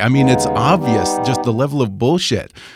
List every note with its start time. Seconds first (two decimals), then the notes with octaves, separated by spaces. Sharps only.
0.10 D#2 C#3 G#3 B3 D#4
0.76 G3 B3 D#4 G4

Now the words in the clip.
I mean, it's obvious just the level of bullshit.